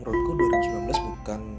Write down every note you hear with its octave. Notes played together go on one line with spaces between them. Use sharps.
F4
F4
F5
A5